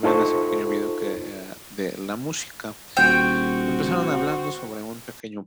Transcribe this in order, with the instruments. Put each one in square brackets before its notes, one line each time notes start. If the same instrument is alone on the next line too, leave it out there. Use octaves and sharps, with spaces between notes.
[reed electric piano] D#4 F4 A4 C5 C#6
[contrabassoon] D#1 [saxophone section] C4 F#4 [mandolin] G5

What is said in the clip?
ver en ese pequeño video que era de la música. Empezaron hablando sobre un pequeño